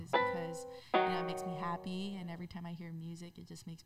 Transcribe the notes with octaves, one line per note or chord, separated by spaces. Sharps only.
C4 B4 A5 B5
D#3 F#3 D#4 F#4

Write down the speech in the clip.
is because you know it makes me happy, and every time I hear music, it just makes